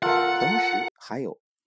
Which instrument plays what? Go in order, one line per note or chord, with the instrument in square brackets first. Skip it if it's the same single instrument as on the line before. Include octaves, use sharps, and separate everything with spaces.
[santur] F4 A4 A#4 [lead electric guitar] F#5